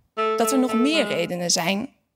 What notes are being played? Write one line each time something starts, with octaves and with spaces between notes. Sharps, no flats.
A3
A3
A3
G#3